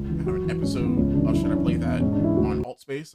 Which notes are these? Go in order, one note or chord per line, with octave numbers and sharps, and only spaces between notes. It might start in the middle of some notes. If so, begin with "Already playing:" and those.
Already playing: C#2
C#3 E3
F#2 F#4
E3
G#2 C#4
C#4
E3
B3
C#2 C#4
C#3 E3 D4
F#2 E4
D4
E3 C#4
E2 D4
B2
G#2 C#4
D4
E3
E4
D2 F#4